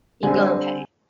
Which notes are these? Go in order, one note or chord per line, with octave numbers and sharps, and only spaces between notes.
D3 G3 C4 G#5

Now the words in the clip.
一个，